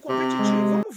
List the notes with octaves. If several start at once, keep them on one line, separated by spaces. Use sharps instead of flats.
C3
G#3